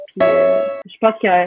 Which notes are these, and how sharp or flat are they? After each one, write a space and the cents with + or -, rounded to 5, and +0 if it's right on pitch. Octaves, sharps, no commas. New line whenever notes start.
C#5 +0 E5 -5